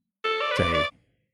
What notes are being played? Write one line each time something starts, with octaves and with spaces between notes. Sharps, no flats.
A4
D5
B4
D5
D5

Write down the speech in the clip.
在